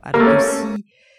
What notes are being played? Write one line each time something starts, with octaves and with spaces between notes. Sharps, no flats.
A#3
A3
C#4